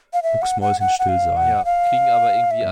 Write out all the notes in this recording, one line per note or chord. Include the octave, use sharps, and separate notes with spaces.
F5
E5
F#5
F#5
F#5
F#5
F5
F#5
F5
E5